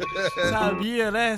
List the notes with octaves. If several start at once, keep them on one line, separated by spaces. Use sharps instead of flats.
C#6 D7
G#1
F2 F#3 G#4 E7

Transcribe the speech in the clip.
Sabia, né?